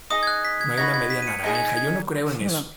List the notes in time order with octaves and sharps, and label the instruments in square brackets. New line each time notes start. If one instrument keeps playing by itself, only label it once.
[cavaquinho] D#4 G#4 D#5 [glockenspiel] D#6
[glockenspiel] G#6
F#6
B6
G#6
[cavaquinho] D#4 F#4 B4 [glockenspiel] G#6
[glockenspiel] G#6
B6
D#7
C#7
[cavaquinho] D#4 G#4 D#5 G#5
[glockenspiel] G#6
G#6